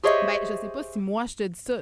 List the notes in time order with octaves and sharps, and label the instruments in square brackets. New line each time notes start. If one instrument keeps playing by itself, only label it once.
[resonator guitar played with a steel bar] G4 G#4 C5 C#5 D#5 E5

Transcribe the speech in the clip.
Ben, je sais pas si moi je te dis ça.